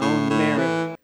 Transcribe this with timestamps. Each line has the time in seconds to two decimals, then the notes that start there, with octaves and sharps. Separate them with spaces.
0.01 A2
0.30 A2
0.58 E3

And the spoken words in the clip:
own merit.